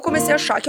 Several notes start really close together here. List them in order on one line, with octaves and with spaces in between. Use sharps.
F4 A#3 D#3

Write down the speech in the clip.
comecei a achar que